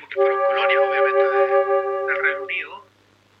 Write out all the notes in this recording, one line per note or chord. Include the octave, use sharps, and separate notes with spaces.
G4 C#5